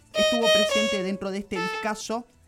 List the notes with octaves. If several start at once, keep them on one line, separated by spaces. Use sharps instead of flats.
D#5
D#5
C#5
A4